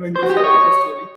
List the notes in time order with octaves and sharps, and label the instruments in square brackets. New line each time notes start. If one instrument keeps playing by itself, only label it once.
[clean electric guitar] C5
F#4
G4
D#5
C#5